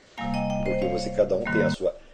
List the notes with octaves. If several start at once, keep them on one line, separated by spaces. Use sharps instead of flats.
C3 G3 A#3 F5 G#5
D#5 G5
D#5 G5
C5 D#5
C#5 F5
G#2 D#3 G3 A#3